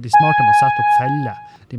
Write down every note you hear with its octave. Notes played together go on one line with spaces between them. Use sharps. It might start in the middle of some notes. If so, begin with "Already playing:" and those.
G#5